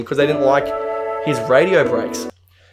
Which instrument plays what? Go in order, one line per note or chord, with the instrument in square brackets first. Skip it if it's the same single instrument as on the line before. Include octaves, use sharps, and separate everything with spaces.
[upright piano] D4 [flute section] A4 C#5 E5
[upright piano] B3 [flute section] F#4 A4 D5